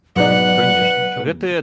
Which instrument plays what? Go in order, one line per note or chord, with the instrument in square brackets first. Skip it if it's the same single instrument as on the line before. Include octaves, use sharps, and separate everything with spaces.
[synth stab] G#2 B2 D#4 [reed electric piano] F#3 D5 [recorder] B4 [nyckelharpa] F#5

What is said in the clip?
конечно гэтыя